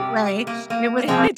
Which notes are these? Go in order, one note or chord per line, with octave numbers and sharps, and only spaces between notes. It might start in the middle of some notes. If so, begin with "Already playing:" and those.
Already playing: C3 G3 G4
A#3
A#3
C3 F3 G#3 C4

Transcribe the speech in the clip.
away. It was it